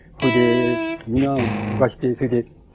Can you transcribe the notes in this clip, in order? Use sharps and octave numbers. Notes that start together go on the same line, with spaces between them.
E4
G#2 A#3